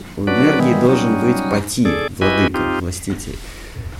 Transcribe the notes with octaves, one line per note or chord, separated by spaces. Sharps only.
F#3 D4 F#4 B4 D5
D#3 E3 G3 G#3 B3
F#3 G3 C#4 D#4
G#4 A4 D5
E4 F#4 G4 B4 D#5 G#5
C4 D#4 F4 G4